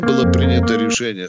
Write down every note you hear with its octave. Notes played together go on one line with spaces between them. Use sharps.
A#3
F2
A#3
A#3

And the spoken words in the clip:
было принято решение